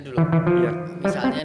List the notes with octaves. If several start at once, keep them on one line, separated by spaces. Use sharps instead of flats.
E3
E3
F3
G3
C4